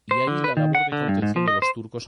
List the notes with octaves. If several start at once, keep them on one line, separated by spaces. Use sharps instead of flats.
C5
D3
B4
D#3
F#5
D3
G2
G#2
F3
D#5
C5